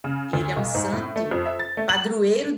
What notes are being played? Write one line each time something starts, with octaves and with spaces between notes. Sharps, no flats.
C#3
D2
B1
G#2
A2
A3
F2
E5
A6
A3
F#7